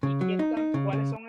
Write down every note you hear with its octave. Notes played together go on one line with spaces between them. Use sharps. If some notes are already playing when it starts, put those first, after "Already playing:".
C#3
F#3
D#4
D#4
C#3
C#3